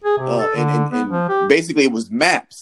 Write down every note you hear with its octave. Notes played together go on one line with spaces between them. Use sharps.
G#4
C3
A4
D3
B3
F3
G4